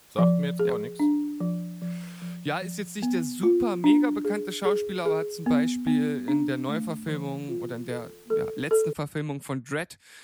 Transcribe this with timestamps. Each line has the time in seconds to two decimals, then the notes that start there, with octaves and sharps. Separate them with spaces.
0.19 F3
0.59 G#4
1.00 D4
1.41 F3
1.82 F3
2.22 F3
2.62 F3
3.02 B3
3.43 F4
3.84 D4
4.25 G#4
4.65 G#4
5.06 G#4
5.46 B3
5.87 B3
6.28 D4
6.68 A3
7.08 E3
7.49 F4
7.90 A4
8.30 A4
8.71 A4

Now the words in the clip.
Sagt mir jetzt gar Ja. nichts. Ja, ist jetzt nicht der super mega bekannte Schauspieler, aber hat zum Beispiel in der Neuverfilmung oder in der ja, letzten Verfilmung von Dread